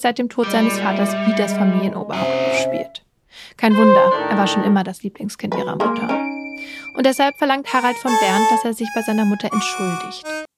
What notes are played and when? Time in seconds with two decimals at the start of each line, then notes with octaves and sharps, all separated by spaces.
0.43 A#2 G3 G#3
0.85 E5
1.42 G#3
2.13 C3 C#4 F#4 G#4 E5
3.71 C5
4.11 A2 D#3 A3 D4 G4 A#4
5.52 F#3 B4
5.80 G#3 A#3
5.94 D7
6.09 C#4 D#4
7.07 D7
7.66 A#4
8.07 A4 C#5 A5
8.83 G#5
9.52 F#4 D6
10.24 D#4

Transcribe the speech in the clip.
seit dem Tod seines Vaters wie das Familienoberhaupt aufspielt. Kein Wunder, er war schon immer das Lieblingskind ihrer Mutter. Und deshalb verlangt Harald von Bernd, dass er sich bei seiner Mutter entschuldigt.